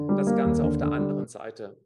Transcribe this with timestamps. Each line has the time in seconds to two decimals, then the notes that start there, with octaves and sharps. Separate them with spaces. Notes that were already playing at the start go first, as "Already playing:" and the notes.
Already playing: D3
0.09 G3
0.27 A#3
0.45 D#2
0.62 D3
0.81 D3
0.98 G3